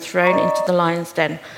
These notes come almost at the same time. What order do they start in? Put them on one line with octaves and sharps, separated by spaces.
C#6 A#5 D5 D#5